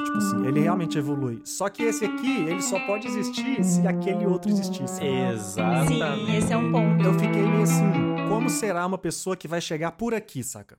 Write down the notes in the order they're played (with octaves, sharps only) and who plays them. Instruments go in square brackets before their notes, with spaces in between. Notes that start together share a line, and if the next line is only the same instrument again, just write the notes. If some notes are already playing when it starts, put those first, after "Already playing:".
Already playing: [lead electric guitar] D4
[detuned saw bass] G#3
G3
G#3
[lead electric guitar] D4
C#4
C4
C#4
B3
C4
B3
A#3
[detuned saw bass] F#3
F3
G#3
G3
F#3
[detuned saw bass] F3 [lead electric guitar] C4
[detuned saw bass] E3 [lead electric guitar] C4
[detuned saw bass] D#3 [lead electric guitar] C#4
[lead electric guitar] G#3
[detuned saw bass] E3 [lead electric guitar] A3
[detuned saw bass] F3
[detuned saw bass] E3 [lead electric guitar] A#3
[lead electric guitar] A3
G3
A3
A#3
C4
C#4
C#4
D4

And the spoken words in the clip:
Tipo assim, ele realmente evolui. Só que esse aqui, ele só pode existir se aquele outro existir, sabe? Exatamente. Sim, esse é um ponto. Eu fiquei meio assim, como será uma pessoa que vai chegar por aqui, saca?